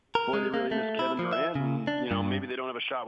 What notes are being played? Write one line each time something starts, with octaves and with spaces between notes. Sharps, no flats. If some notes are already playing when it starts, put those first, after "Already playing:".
A#4
G#3
A#3
A3
E4
F3
E5
C#3
D4
G2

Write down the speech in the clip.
boy, they really miss Kevin Durant, and you know maybe they don't have a shot